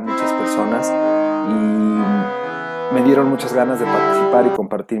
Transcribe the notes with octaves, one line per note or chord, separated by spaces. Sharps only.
C4 E4
D#4
D#4
D#3
G#3
C#3
B3
E3
A#3
D3
G3 E4
C#3